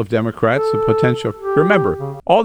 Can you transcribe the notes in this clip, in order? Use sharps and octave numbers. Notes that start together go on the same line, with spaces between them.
A4
G4
C#3